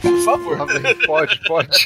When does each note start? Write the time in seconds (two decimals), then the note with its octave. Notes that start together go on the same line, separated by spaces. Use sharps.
0.04 F4 G5 G#5